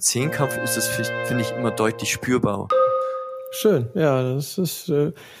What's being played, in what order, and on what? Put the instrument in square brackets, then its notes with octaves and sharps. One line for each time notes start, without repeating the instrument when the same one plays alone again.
[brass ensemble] A#2 [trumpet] C5
[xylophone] C5 D#6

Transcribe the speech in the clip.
Zehnkampf ist es, finde ich, immer deutlich spürbar. Schön, ja, das ist äh,